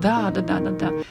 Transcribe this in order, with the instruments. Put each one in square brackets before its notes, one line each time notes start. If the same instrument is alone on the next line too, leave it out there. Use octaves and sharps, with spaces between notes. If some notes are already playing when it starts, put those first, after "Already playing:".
Already playing: [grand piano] A#2
D#4
D#3
D#3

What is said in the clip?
Да, да, да, да, да.